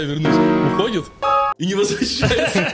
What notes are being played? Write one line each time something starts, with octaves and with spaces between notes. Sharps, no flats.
D#3 F#3 A#3 E4
C#6
C#5 G#5 D#6 E6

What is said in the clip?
я вернусь. Уходит, и не возвращается.